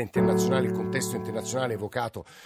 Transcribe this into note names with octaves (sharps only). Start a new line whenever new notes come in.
A2 F#3